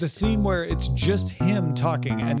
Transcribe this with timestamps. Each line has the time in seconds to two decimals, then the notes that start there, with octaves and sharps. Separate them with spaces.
0.23 C2
0.70 B1
1.02 F#2
1.40 B2
2.10 A2
2.22 A#2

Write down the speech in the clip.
the scene where it's just him talking and